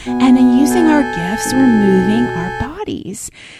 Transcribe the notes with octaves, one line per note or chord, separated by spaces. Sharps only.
B2 B3 G#5
A4 G#5 G6
G#1 B2